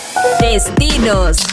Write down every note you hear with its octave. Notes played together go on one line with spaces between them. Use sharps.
F#5
B4
F5